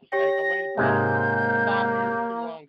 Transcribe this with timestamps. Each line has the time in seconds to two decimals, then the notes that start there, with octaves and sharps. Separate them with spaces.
0.12 G4 C#5 G5 A#6
0.78 G#2 C3 G#3 A#3 G6